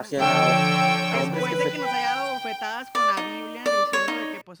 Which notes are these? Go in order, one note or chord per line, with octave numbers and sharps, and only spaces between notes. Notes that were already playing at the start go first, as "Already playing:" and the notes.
D3 F3 C#5 G5 E6
B4
G5
D5
D#4
D5
C#5
D#4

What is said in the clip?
A, a- Después de se- que nos haya dado bofetadas con la Biblia diciendo de que pues